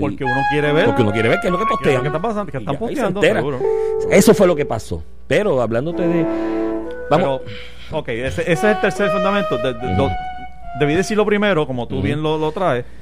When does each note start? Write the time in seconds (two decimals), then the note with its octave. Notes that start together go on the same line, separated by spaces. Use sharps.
0.24 G#5
0.63 C#4
1.08 F5
1.50 C#6
1.88 F#4
3.60 G4 A4
5.90 D2 A2 A3 E4
6.85 B4
8.54 F#4
8.98 D#5
9.80 F#5
10.65 F5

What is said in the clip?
Porque uno quiere ver. Porque uno quiere ver qué es lo que postean. que está pasando, que están posteando, seguro. Eso fue lo que pasó. Pero hablándote de. Vamos. Pero, ok, ese, ese es el tercer fundamento. De- de- do- debí decirlo primero, como tú bien lo, lo traes.